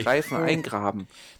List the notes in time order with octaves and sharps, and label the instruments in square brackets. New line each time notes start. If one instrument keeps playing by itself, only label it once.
[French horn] E3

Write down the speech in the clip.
die Reifen eingraben.